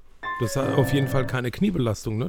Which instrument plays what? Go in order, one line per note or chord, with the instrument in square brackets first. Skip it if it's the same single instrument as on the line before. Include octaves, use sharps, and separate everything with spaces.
[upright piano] C6 A6
[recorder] C#5
[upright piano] A1 F2 C3 [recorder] D5